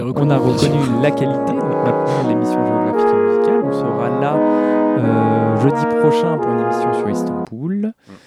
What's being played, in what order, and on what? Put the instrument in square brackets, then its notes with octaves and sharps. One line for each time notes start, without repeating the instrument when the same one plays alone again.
[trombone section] A#2 F3 A#3 D#4
A#2 G#3 C#4
D#3 F#3 C#4 G#4 B4
F#3 B3 D#4
A#3 F4 G#4
C#3 F3 G#3 C#4
G#3 B3 D#4
D#3 G#3 C#4
A#3 D#4 A#4
B2 A#3 F4 G#4
F3 G#3 B3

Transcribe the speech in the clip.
On a reconnu la qualité. Donc MapMonde, l'émission géographique et musicale. On sera là euh, jeudi prochain pour une émission sur Istanbul.